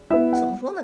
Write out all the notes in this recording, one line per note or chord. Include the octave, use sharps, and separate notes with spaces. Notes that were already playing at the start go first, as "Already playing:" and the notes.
B3 E4 E5
F#5